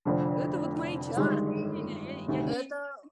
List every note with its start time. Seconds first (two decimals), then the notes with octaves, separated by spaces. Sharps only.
0.05 F1 F2 D3 F3
1.16 G1 G2 D#3 G#3
2.28 D2 C3 D#3